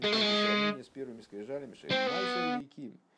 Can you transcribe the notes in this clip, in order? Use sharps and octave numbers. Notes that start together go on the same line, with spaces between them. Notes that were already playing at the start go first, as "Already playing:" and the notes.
G#3
A3
G#3
C4
B3